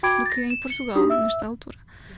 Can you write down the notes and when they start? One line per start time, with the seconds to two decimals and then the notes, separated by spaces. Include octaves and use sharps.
0.03 F#4 G5 B5 D6 G#6 D7
0.26 A6 A#6
0.50 E7
0.70 C#7 G7
0.95 D4 D#4 F#4 G4 D#6
1.10 E5 E6